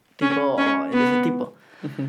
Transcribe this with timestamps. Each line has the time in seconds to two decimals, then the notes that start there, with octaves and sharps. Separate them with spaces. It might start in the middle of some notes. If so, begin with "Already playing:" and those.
0.21 C#4
0.58 C#4
0.93 B3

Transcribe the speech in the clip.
tipo, de ese tipo.